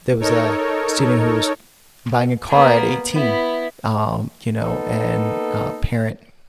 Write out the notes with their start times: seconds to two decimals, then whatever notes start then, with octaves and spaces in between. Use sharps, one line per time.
0.20 D#4 A4 A#4 C#5
2.48 A#3 B3
3.12 B3 E4
4.63 A#3 B3 D#4 A4